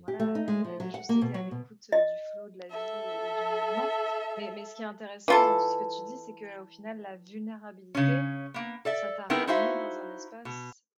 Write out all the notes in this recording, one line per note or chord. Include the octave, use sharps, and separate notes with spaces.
G4
A3
D#4
G#3
F3
F#3
F#5
A#3
B2
F#3
B2
D#5
A4 E5
E3 F4 A4
C#3 C#4
A#3 B3
A4 D5 E5
B3 C4 D#4 E4 G#4 A#4
D#4 E4 F#4 C5 E5 F5
B2